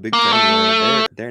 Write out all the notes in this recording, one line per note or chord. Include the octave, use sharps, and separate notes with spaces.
A#3
A3